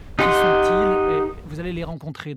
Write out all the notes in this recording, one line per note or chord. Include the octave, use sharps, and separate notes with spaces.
D#4 G4 F#5 C6